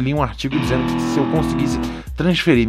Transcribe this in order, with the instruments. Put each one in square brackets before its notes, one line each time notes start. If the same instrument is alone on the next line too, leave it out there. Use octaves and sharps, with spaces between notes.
[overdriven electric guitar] B2 E3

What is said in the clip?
li um artigo dizendo que se eu conseguisse transferir